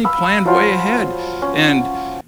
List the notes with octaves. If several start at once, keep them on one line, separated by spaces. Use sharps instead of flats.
F5 B5 E6
F3 F#3 F4
C#4